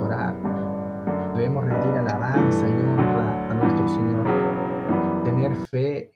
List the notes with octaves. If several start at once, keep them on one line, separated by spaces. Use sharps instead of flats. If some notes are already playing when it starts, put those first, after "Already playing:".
Already playing: F#2 C#3 G3 B3 E4
A1 G2 D3 G3
F#2 D3 A3 D4
B1 B2 G3 B3 D4
G2 E3 A3
D2 D3 F#3
G2 E3 B3
E1 E2 C#3 F#3
F#2 E3 G3 B3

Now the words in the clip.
orar, debemos rendir alabanza y honra a nuestro Señor. Tener fe